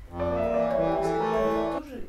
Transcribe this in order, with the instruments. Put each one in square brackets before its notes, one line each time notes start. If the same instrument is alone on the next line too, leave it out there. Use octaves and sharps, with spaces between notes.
[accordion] F2
[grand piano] D5
[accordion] A#3
[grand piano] E5
[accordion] E3 [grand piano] D5
[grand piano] C#5
[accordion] E3
[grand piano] G4
[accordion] E3
[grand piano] A4
[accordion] A3 [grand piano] A#4
[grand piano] C#5
[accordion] E3
[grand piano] D5